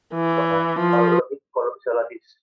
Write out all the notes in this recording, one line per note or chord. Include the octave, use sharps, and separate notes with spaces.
E3
F3